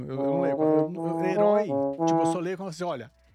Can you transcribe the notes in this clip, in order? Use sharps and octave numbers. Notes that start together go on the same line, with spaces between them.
C#3
D#3
E3
G#3
C#3
E3